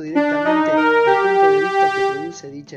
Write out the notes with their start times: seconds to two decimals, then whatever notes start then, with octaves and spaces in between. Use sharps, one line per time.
0.15 D4
0.45 D#4
0.77 A#4
1.06 G4